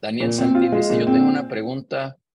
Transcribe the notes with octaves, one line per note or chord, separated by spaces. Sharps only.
A#2
C4
F4
G#3
A#2
C4